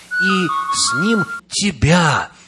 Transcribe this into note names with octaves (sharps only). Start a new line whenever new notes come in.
F#6
D#6
C#6
C#6
F6